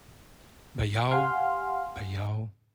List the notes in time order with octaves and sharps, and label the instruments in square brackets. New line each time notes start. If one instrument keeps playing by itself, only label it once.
[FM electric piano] G4 F5 F#5 G#5 C6 F6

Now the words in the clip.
Bij jou, bij jou